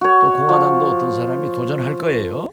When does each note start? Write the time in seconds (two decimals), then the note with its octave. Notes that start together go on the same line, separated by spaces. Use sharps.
0.01 F#4 C#5
0.49 F3